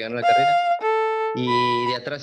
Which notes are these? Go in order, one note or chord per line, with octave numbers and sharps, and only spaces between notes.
F5
A4
B5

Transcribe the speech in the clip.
ganó la carrera. Y de atrás